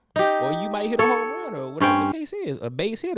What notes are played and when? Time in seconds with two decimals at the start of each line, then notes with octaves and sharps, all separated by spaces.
0.16 D#4 G4
0.99 A4 C#5
1.80 G2 C#4 C5 G5